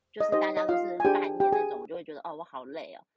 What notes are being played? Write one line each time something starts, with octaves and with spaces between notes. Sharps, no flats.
D#5
D#4 G4 C5 D#5
D#5
F4 F5
G#5
D4 G4 G#4 C5 G5
G4 G5
G#4 G#5